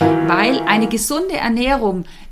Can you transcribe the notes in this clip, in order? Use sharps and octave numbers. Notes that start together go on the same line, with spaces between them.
D#3 E3 F#3 E4 F4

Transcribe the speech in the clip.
weil eine gesunde Ernährung